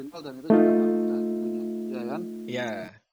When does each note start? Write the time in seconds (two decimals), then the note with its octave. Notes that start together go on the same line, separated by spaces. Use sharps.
0.50 A3 D#4 F4